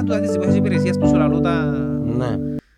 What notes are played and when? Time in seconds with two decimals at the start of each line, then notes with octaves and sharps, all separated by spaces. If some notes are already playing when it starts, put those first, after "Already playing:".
Already playing: G2 G3 D4
0.10 D5
0.29 A4
0.47 G2 D3 G3 B3 B4
0.74 B4
1.02 D2 D3 B3 D4 D5
1.30 A4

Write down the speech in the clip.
είναι τούτα της δημόσιας υπηρεσίας που σου λαλώ τα... Ναι.